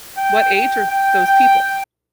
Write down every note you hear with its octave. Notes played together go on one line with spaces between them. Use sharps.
G5
G5
G5
G5